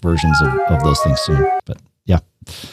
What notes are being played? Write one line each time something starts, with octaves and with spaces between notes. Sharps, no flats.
A5
G#5
F6
G4
F5
A#4
C#6
D#5
C#5
G4
F#5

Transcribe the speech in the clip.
versions of of those things soon. But yeah.